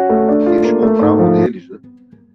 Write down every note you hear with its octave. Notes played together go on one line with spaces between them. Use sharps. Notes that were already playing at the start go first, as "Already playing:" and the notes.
Already playing: C#4 F#4
A3
D4
F4
A#3
A3
G#2
F3